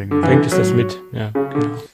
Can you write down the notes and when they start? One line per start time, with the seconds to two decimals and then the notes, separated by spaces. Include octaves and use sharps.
0.11 D3
0.23 E3
0.31 D3
0.52 F#3
1.35 C#3
1.55 D3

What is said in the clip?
bringt es das mhm. mit, ja, genau.